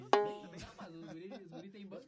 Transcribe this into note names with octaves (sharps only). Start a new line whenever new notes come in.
G#3